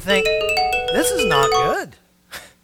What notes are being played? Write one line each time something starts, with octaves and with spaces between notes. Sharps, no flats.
A4
E7
D#5 D#7
G#4
E7
F#5
B4 E7
B4
B4
A4 D#7
A4 A6
D#6
F#5 C#6